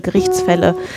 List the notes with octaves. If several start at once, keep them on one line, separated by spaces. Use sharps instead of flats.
F#4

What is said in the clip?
Gerichtsfälle